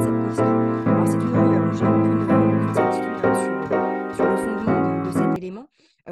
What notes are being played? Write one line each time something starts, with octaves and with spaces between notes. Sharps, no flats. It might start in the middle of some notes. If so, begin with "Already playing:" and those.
Already playing: A#2 G3 C4 E4 A4
A#2 G3 C4 E4 A4
A2 E3 G#3 C4 E4
A2 E3 G#3 C4 E4
A2 E3 G#3 C4 E4
A2 E3 G#3 C4 E4
G3 C4 D#4 F#4 A#4
G3 C4 D#4 F#4 A#4
G3 C4 D#4 F#4 A#4
G3 C4 D#4 F#4 A#4
G#2 E3 G#3 C#4 F#4
E3 G#3 C#4 F#4